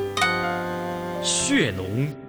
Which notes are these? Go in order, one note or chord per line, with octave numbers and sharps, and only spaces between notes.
F3 D#5 F#5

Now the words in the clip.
血浓